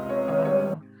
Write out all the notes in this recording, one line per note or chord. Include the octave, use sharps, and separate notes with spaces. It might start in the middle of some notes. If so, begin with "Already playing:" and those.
Already playing: C#2 C3 D#5 F5 C6
C#5
C#5
G3 C#5